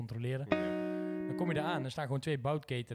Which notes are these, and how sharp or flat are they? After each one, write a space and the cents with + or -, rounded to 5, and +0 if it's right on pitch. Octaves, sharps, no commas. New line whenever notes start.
F#3 +0 D#4 +0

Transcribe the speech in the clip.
controleren. Dan kom je daar aan, er staan gewoon twee bouwketen.